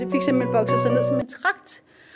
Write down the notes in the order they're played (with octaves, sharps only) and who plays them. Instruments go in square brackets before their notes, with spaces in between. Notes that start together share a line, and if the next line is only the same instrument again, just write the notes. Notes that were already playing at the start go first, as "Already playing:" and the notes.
Already playing: [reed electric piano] F#3 F#4
C#5
B2
B4
B2 C#5
D5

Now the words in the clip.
Det fik simpelthen vokset sig ned som en trakt.